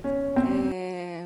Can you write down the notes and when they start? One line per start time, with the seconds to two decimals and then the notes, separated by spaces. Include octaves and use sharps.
0.04 C#4
0.36 C4